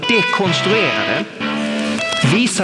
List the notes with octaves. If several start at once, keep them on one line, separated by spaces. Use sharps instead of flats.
B4
C2 E4
E4 D#5
D2
E5
D#2 A#2